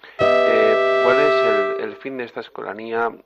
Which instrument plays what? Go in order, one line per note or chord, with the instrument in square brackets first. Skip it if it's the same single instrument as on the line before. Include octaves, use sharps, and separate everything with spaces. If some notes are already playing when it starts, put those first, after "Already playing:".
[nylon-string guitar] B3 D#5 [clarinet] G4 [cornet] E5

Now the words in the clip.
Eh, ¿Cuál es el, fin de esta escolanía?